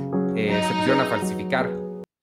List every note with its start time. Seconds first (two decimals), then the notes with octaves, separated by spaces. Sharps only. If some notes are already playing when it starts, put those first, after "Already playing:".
Already playing: C#3 F#3
0.13 F#3 C#4 G#4
0.49 F#3 D#4
0.86 B3 G#4
1.22 F#3
1.58 B3 G#4